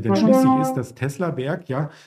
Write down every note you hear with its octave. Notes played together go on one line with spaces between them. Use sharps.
G3
D#4
A3
C4